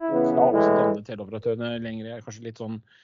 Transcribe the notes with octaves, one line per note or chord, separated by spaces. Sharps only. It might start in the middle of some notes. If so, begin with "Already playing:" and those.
Already playing: E4
C#3 E3 B3
A2 E3 G#3 E4